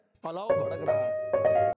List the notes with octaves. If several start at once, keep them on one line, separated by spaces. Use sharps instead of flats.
C#5
D#5
C#5
D#5
F5